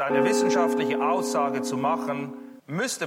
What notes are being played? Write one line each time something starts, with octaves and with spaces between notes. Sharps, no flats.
B3 C#4 G#4 C5 A5